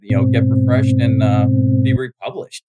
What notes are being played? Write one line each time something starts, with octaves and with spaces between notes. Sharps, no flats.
G#2 B2 C4